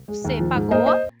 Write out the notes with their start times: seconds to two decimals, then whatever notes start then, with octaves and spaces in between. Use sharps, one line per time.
0.08 G#3
0.24 D#2
0.40 F3
0.55 G#2
0.71 A#3 C5 D#5
0.86 C5 D#5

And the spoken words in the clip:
Você pagou,